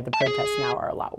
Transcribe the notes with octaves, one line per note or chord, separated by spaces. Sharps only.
A5
E5
G#4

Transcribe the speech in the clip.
the protests now are a lot